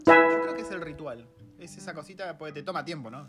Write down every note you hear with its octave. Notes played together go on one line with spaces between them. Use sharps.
E4 B4 E5 G#5